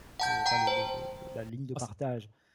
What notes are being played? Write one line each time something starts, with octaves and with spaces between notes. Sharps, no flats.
F#5 A5 G6
G5 A5 A#5
C5